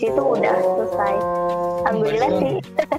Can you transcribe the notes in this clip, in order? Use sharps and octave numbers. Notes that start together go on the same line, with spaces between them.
C3
C#3
D#3
F3
F#3
F#3
F3
G#2